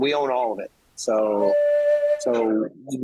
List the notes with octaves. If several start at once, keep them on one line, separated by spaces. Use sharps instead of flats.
D5